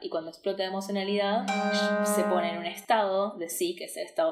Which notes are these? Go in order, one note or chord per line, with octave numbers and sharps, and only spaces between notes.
G3
G#3 G5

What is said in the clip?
Y cuando explota emocionalidad se pone en un estado de sí, que es el estado